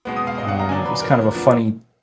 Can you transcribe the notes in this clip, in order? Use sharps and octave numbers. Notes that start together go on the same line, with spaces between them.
B2 G#3 B3
D#6
F5
D#5
F#5
A#5
D3 F#3 D4 G#5
B4
A#4
F3 B3 D4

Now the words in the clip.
Uh, it was kind of a funny